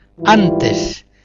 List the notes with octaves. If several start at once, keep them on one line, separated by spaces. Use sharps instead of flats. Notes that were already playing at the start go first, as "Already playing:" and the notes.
G#2 E3 G3 E4 F4